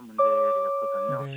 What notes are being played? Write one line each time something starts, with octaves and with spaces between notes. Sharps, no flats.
C#5 D6